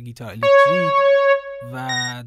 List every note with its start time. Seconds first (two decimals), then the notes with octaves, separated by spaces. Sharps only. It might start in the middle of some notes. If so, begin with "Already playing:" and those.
0.43 C#5
1.89 A#6